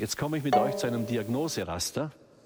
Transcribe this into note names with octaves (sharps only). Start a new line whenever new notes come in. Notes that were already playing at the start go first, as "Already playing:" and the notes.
G3 G#3 F#5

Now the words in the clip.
Jetzt komme ich mit euch zu einem Diagnoseraster,